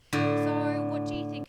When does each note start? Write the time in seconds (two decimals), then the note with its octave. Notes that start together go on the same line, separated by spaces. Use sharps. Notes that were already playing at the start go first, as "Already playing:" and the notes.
0.13 A2 D3